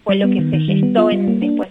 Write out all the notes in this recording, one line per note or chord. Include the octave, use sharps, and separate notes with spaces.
G3
B3
D#3
D#3
G3
B3
F4
G3
A#3
D4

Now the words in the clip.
fue lo que se gestó en, después